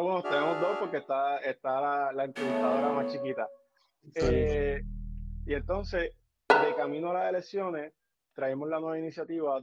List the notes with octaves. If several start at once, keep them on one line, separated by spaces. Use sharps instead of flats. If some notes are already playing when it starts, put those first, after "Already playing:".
D4 F#4 G#4 D5 E5 F6
C#3 E3 A3 B3 C#5
D#1 D3
B4 E5 A#5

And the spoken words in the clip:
bueno, tenemos dos porque está, está la, entrevistadora más chiquita. Eh, y entonces, de camino a las elecciones, traemos la nueva iniciativa